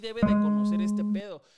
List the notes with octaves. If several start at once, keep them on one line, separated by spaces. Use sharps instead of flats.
G#3